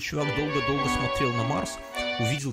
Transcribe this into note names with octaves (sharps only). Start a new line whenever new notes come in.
A#3 D4 G4 B4 D5
C#5
B3 D4 G4 C#5
A#3 C#4 E4 G4
B3 F#4 D5 F#5